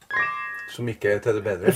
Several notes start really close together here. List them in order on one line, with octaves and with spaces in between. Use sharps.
G#6 C6 A#6 D6 E7